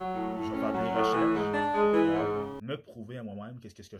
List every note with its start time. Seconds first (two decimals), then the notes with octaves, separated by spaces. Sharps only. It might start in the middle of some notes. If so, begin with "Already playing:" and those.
Already playing: F#3
0.14 A2
0.33 A2
0.53 C#4
0.73 F#3
0.93 A2
1.13 E3
1.34 G#2
1.53 D4
1.73 G#3
1.93 E3
2.13 G#2
2.33 C#3